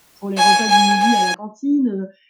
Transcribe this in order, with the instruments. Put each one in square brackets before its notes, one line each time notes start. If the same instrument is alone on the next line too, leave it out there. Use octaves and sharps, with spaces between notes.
[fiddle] G#5
G#5
G#5